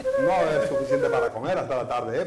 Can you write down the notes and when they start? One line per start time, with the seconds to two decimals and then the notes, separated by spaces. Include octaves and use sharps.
0.04 C5
0.12 C#5
0.20 C5
0.38 D5
0.55 C#5
0.72 C#5
0.89 C5
1.00 B4
1.07 A#4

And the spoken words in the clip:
No va a haber suficiente para comer hasta la tarde, ¿eh?